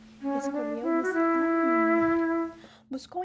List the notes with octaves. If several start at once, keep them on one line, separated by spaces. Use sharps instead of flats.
C#4
C#4
D4
E4
F#4
E4